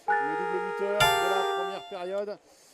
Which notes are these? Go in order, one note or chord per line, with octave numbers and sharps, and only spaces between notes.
G#4 A#4 G#5 F#6 A6
G4 F5 A5 A6 D7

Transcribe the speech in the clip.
le double buteur de la première période.